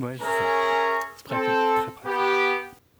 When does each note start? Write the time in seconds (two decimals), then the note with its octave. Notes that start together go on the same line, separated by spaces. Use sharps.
0.21 C#4 G#4 A#4 C#5 E5 A#5
1.30 C4 A4
2.05 B3 G4